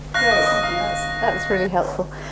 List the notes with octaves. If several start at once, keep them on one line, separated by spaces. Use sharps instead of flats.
F5 C#6 F#6 A#6
D#5
D#5
F5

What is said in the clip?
Great, thank you. That's, that's really helpful.